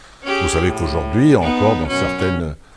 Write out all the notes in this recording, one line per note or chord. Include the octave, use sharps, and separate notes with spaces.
C#4 G4 G#4
A2
B3 D#4
F#2 B2 C#4